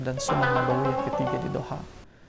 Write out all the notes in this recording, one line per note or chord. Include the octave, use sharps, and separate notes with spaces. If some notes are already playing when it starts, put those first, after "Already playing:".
C#5
D2 D3 G3 C4 C5
B3 B4
C4 C5
C#4 C#5
C4 C5
C#4 C#5
D4 D5
F#4 F#5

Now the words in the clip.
dan Sunnah Nabawiyah ketiga di Doha